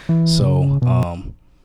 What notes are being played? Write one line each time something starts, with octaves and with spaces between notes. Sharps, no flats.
E3
B2
C#3
B2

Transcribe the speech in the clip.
So um,